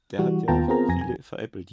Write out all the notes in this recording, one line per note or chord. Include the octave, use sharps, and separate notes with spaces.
E3 G3 F#4
D#2 B3 F4 G5 A5 A#5
B3 C4 F4 G#4 A#4 A#5
F2 G#5 A#6
G#5